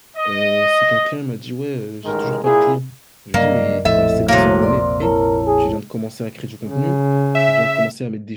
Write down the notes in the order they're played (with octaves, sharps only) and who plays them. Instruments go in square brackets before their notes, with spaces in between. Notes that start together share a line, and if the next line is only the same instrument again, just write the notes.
[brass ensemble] D#5
[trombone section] A1 D#3 G#3 A#4
A#2 E4 G#4
[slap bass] G2 C#3 F#3 [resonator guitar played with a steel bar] A#3 [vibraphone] A#4 D5 D#5
[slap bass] A#1 F2 F3 [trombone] A2 [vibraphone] A4 D#5 [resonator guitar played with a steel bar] E5
[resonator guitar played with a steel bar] C3 A#3 [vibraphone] G3 F#4 C#5
[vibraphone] D5 C6
[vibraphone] E4 C#5 A5 [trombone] A#4
[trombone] G#4
[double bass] C#3
[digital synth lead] E5